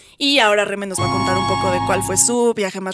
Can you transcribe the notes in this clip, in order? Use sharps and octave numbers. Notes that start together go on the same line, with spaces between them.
A1 G#2 C3 F4 G#5 A#5 C#6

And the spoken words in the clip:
Y ahora Reme nos va a contar un poco de cuál fue su viaje más